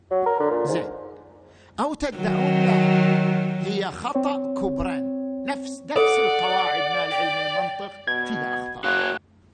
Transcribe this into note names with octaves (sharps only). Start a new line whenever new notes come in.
F#3
A#4
D3
A#2
G#2
D#3 F#3
C4 C#5
G#4 A4 D5 F#5
G5
B2 G#6
F#1 F#4 C#5 F5 F#6